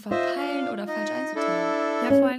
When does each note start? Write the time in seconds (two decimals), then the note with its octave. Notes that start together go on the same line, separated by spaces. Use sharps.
0.11 F4 C5 D#5 E5
0.37 D4 F5
0.88 D#4 D#5
1.36 D4 E4 A4
2.10 C#4